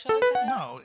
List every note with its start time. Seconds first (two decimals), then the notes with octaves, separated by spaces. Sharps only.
0.09 A4
0.22 B4
0.35 F#5
0.48 G5